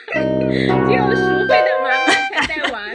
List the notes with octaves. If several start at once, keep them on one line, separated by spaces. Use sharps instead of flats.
C2 D#4
A#2 C#3 F#4
G6
B4 C5 D#5 F#5
G5